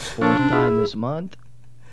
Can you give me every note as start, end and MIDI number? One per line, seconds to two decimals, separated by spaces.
0.21 0.37 53
0.21 0.33 58
0.21 0.66 62
0.21 0.37 69
0.21 0.37 73
0.39 0.48 48
0.39 0.51 61
0.52 0.68 64
0.52 0.68 65
0.52 0.85 68
0.52 0.68 71
0.68 0.86 64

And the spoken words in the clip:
fourth time this month.